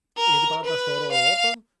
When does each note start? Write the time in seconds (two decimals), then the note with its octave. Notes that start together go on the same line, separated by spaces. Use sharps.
0.17 A#4
0.65 B4
1.12 F5